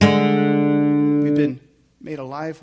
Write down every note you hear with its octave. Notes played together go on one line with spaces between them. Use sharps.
D3 G#3